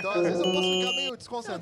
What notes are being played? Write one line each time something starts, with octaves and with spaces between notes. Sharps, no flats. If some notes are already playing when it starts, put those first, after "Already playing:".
Already playing: D#7
F3
E3
F#3
F3
F#3 F#7
F7
G7
F#7
F7